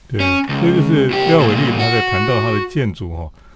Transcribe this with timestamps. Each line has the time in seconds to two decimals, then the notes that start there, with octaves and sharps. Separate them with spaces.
0.20 C#4
0.49 C#2
1.10 C2 G4
1.40 C2 A#2
1.79 F#4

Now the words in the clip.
对，所以就是廖伟丽他在谈到他的建筑哈，